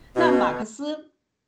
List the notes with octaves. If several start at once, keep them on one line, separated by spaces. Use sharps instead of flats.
B2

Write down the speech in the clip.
那马克思，